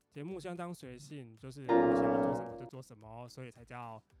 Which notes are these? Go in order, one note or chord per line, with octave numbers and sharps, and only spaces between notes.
B1 A#2 C#4 F4 A#5